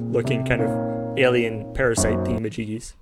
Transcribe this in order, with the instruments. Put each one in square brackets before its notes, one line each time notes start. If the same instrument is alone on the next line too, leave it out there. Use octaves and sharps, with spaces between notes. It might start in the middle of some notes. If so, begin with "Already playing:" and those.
Already playing: [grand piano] A#2 [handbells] C4 G#4
[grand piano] C3
[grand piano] A#2 [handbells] C4 D#4 A#4 C#5 F5
[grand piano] F#2 [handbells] A#3 D#4 F#4 C5